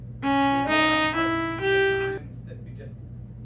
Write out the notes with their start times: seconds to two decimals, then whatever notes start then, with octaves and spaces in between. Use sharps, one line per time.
0.23 C#4
0.69 D#4
1.14 E4
1.60 G4